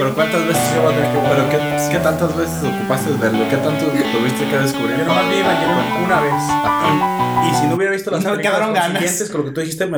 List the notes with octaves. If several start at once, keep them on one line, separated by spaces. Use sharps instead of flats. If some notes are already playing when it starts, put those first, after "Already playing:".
A3
B2 D5 F#5
C#5 E5
B2
D5 F#5
G5
D3 D5 F#5
D5 F#5
D3
D5 F#5
E2 C#5 E5
E2
G3
A2
C#4 F#5
E5
D5
C#5 E5
C#4
A3
C#4
C#4
C#5 E5
C#4 B5 D6
D4 E5 G5
G5 B5
A3
G5 B5
D6
D3 A5 C#6
G5 B5
D4 A5 C#6
B5 D6
F#3 A5 C#6
G5 B5
B2 G5 B5
G5 B5
F#5 A5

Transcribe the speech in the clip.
Pero cuántas veces voy a tener que. Pero qué, qué tantas veces ocupaste verlo, qué tanto tuviste que descubrir. Yo nomás vi Evangelion cuenta? una vez. Ajá. Y, y si no hubiera visto las No consiguientes con lo que tú dijiste, me